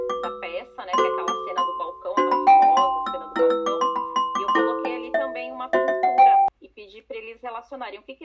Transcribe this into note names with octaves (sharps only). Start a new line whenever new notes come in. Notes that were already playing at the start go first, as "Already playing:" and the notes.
Already playing: F#4 B4
D6
E6
C6
F#4 A4 C5 D6
D6
C6
D4 F#4 C5 C6
B5
G5
A5
C6
E6
E4 B4 E6
E6
D6
C6
B5
C6
D6
C6
E4 A4 C5 D6
A5
E5
F#4 C5 E5
E5
F#5
G5